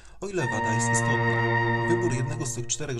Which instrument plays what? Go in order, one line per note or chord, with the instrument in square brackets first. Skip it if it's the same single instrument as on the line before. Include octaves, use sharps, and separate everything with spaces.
[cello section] A#2 [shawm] A#5